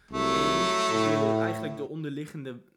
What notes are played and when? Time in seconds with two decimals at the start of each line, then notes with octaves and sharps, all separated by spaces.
0.11 C2 F#3 A3
0.91 A2